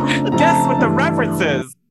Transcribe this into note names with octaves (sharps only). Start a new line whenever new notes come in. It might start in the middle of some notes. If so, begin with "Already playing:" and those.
Already playing: F2 C#3 F3 A3 D4 A#5
F2 C#3 F3 A3 D4 A#5
A5
A#5
G2 E3 A3 D4